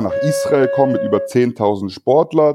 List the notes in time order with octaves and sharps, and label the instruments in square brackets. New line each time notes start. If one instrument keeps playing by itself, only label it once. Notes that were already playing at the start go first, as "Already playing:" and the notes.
[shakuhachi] C#5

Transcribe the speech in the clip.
nach Israel kommen mit über 10.000 Sportler.